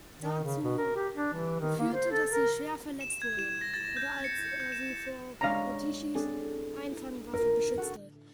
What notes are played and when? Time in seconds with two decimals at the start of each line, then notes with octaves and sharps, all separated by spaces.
0.21 D#3
0.44 C#3
0.64 B2
0.78 A#4
0.96 G4
1.15 D4
1.33 E3
1.60 D#3
1.79 A#3
1.93 C5
2.11 A4
2.30 A#4
3.01 E7
3.22 G#6
3.39 E7
3.61 A#6
3.74 A6
3.97 G6
4.24 C#7
4.60 G6
4.72 E7
5.41 G#3 D4 C#5 F5 A#5
6.15 D4 G#4 A4
7.33 A#4
7.78 F#4 A4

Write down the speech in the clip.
dazu führte, dass sie schwer verletzt wurde oder als er sie vor Hotishis Einfangwaffe beschützte.